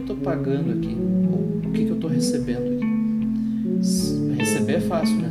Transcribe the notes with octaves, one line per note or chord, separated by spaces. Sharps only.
C#3
E3
F#3
G#3
A3
B3
B3
F#3
D3
G#2